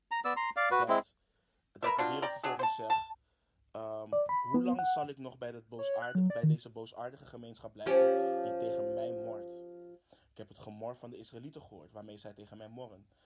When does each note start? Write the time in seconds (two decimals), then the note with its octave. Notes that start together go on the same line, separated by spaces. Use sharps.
0.11 A#5
0.25 B3 D5 E6
0.37 A#5 C6
0.56 D5 F5
0.71 F#4 B4
0.88 G#3 C4 E4
1.82 A#4 B4 D5 E5
1.98 B2 D4 F4
2.22 D5 G5 A#5
2.43 F#3 D4 G#4
2.59 C5 A5
2.90 A5
4.13 D5
4.29 B5
4.54 B3
4.79 F#5
5.79 C#5
6.02 F#6
6.15 F#3
6.30 D5
6.43 D#3
7.86 F3 C#4 G4